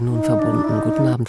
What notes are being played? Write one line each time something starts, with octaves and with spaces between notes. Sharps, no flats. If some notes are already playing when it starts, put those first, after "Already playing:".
D#4
D4
E4
D#4
D#4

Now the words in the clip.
nun verbunden. Guten Abend,